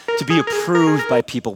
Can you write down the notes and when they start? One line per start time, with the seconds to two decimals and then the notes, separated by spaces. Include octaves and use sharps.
0.08 A#4
0.30 G#4
0.47 A#4
0.53 G#4
0.75 A#4
0.87 G#4
0.99 A#4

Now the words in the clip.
to be approved by people.